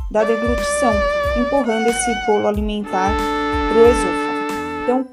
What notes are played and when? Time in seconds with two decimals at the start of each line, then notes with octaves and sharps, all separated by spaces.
0.20 D5
1.67 F#5
2.86 D4 A4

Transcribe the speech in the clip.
da deglutição, empurrando esse bolo alimentar para o esôfago. Então,